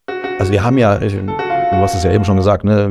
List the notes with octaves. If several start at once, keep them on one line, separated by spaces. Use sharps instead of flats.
F#4
F#4
F#4
A4
F#4
F4
F#4